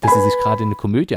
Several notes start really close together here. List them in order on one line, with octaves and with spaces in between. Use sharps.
G#5 B5 B4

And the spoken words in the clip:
dass sie sich gerade eine Komödie